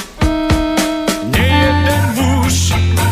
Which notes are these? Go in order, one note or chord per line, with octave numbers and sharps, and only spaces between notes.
D#4 E5
D4 A5